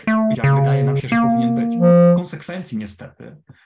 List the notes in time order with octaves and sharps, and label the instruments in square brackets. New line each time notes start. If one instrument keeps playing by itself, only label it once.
[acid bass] A3
C#3
A#3
[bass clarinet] F3